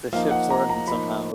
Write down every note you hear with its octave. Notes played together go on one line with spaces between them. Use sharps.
F3 A#3 D#4 F5
F#5
A#5
A#5
F3 A#3 D#4 B5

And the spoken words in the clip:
the ships running somehow.